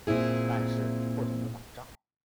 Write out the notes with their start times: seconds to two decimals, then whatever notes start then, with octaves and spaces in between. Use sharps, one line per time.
0.07 A#2 C4 E4 G#4